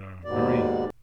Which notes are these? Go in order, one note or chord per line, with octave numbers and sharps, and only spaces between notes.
D#2 G#2 B2 D5